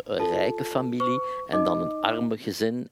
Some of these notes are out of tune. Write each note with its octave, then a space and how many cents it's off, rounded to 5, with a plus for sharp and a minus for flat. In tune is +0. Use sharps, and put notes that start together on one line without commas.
F4 +0 A4 +0 A5 -15
C5 -40 C#6 +20
D#4 +0 D#5 +0 D6 +15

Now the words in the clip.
een rijke familie en dan een arme gezin.